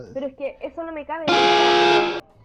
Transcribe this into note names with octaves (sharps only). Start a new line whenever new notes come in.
F4 G#4